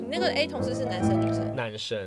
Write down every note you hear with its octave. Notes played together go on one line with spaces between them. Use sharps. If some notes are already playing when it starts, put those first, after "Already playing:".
Already playing: F#2 F#3 A3
F#2 F#3 A3 B4
A1 A2 E3 A3 C5
D#5
F#5
A1 A2 E3 A3 G5
E5
D#5